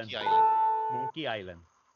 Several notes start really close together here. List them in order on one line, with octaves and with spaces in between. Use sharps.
B4 A5 A4